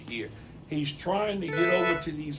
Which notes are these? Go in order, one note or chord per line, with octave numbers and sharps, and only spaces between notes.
A4 B4 E5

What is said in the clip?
here. He's trying to get over to these